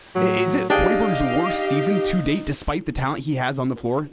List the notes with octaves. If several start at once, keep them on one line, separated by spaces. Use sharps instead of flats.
A2 F#3
D4 D#4 G4 G#4 D#5 F5 G5